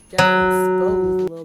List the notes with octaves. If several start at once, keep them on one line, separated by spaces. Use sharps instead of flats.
F#3